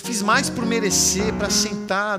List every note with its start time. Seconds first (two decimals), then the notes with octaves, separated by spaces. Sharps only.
0.04 F#3 A#4
0.23 F#4
0.33 F#1
0.42 D#4
0.61 F#3 C#4
0.90 D#2
1.19 B1
1.47 G#3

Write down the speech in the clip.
fiz mais por merecer para sentar